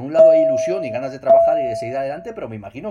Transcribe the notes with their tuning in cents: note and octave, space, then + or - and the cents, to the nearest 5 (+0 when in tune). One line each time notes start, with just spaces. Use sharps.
E5 -40
E5 +30